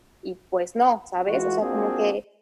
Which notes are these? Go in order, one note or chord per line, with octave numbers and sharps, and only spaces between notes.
E3 G#3 F4 F#4
A#3 C4 D4 F4 F#4 G#4